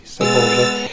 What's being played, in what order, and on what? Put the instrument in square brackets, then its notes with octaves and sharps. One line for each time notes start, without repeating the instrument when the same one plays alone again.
[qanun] G#3 [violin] B3 F7 [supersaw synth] E6 A6